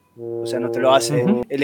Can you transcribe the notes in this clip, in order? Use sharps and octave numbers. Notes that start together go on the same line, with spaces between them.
A#2
B2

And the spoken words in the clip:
O sea, no te lo hace el